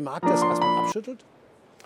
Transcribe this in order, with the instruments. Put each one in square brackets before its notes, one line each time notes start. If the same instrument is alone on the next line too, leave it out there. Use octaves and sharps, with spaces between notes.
[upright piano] F3 A#3 D4 A#5
C6
B5